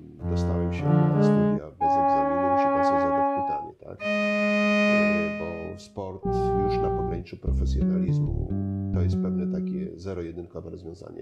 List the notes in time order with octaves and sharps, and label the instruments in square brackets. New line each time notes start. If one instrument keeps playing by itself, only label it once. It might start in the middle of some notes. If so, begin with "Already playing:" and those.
[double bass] F2
D3 F3
G#3
[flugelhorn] C#4 [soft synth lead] G#5
[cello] G#3 D#5
[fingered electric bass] A#1 F#3 [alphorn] G4
[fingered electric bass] C2
F#3
D3
D1
G2
F#2
F#3